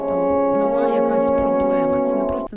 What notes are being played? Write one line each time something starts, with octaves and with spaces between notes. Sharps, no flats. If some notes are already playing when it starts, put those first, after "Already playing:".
Already playing: C3 F3 G#3 C#4
C#3 F3 A#3
B2 F#3 B3
A3 C4 E4